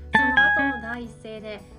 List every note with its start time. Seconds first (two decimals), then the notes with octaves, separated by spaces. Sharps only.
0.14 A3 C#4 A5
0.37 F#3 G#5
0.59 C#4